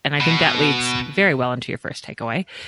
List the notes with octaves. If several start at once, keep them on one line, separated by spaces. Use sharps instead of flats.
B2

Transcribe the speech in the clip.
And I think that leads very well into your first takeaway.